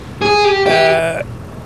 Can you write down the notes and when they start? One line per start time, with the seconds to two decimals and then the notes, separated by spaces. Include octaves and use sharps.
0.22 G#4
0.44 G4
0.66 G4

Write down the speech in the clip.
ah,